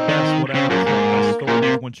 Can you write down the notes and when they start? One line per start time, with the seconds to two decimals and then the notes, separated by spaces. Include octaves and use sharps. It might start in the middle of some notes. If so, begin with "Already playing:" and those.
Already playing: C4 D#4
0.09 D#3
0.54 C#3 C4
0.70 F#2 C#3 F3 A#3
0.86 G#2
1.47 A#2 C#3 F3 A#3
1.62 C3